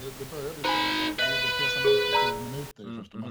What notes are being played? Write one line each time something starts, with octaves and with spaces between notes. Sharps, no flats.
D#4 C5 G#5 B5
B4 D#5 E5
G#4 C5
D5 A#5 E6